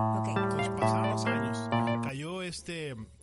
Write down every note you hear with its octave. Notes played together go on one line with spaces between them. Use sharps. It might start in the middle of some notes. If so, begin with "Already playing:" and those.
Already playing: A2
G3 A5
F5
A2 E5
D5
A#3 C5
A#2 D5
D5